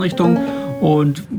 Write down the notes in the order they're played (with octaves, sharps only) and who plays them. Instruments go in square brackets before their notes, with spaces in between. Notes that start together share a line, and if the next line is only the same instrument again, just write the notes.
[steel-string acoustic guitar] C4
A#3
C#4
C#4